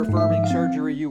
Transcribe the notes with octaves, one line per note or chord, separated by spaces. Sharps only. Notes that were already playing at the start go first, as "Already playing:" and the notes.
Already playing: A3
G#2
E5
F3
F5
C4